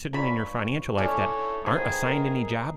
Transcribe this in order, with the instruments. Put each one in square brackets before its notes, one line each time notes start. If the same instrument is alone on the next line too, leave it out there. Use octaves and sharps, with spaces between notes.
[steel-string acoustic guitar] G2 F4 C#5 [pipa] A#5 B5
[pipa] C#4 D4 [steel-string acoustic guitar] E4 [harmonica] A4 C#5
[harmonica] D#3 [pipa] F3 [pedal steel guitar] G#4 [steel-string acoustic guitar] B4
[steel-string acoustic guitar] D#4 A#4